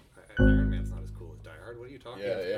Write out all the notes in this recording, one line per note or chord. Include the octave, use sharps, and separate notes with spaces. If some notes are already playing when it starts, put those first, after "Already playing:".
G#1 F#6